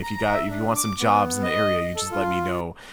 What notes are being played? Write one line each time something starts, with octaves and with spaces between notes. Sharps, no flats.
A#5
A#5
E5
D4
D6
B3
D#5
A4
F4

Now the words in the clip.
If you got if you want some jobs in the area, you just let me know."